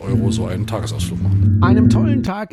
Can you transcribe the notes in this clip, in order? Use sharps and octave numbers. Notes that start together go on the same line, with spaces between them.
B2
A2
F2
G2
A2
B2
A2